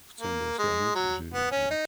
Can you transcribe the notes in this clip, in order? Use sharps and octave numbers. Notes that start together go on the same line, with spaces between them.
A#3
G#3
F#3
B3
C#4
D#4